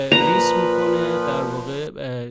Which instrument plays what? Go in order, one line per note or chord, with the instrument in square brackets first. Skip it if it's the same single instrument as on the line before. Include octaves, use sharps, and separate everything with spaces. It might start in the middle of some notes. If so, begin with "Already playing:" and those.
[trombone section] A#2 F3 [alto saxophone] B4 [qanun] A#5